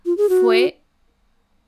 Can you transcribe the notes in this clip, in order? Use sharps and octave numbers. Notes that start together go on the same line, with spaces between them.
F4
G#4
F#4